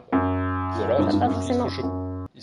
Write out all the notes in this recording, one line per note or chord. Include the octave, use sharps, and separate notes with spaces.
F#2
G2
G2
F#2
F#2